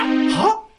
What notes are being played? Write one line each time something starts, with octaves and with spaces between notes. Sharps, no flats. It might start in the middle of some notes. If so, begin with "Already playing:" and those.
Already playing: C4 D#4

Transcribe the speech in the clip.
は？ゃ